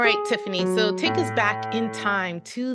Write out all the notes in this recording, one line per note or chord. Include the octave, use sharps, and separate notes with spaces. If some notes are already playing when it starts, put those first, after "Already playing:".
G#4
F#3
A2